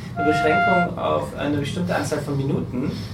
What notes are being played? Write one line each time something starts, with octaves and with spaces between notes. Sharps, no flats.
F5
F5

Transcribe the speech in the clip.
eine Beschränkung auf eine bestimmte Anzahl von Minuten.